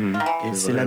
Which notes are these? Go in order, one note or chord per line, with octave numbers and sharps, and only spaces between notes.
F4
D#3
E3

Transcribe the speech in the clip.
Et c'est la ouais.